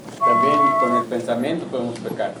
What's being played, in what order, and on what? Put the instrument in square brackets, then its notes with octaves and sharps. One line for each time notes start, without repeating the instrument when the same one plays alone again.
[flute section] E5 C#6